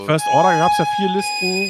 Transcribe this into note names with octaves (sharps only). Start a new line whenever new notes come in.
G#5
D#7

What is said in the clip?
First Order gab es ja vier Listen.